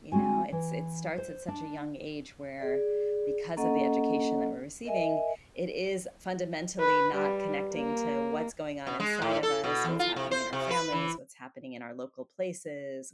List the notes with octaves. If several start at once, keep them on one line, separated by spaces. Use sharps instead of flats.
G#3 C4 F#4 G#5
E3
C5
D4
G#4 D5
A#3 C#4 A4 D#5 F#5
A#4 D#5 E5 G#5
B4
G3
A#3
B2
G#3
A2
A4
B2
E2
F4
C3
C5
C3
B4
E3